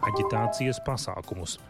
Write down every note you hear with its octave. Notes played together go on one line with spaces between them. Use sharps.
C6
G4
C6
G#5
E5